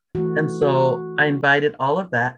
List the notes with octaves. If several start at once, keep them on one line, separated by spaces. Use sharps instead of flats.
E3 A3 F#4
F#4